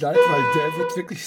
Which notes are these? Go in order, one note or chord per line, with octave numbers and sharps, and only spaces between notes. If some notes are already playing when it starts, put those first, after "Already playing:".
B4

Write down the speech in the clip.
leid, weil der wird wirklich